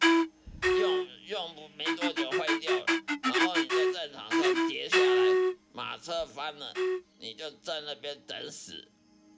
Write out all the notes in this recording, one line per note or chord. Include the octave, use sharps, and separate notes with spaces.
E4
F#4
E4
D4
E4
F#4
E4
F#4
E4
D4
C4
F#4
E4
E4
F#4
E4
F#4
E4
F#4
F#4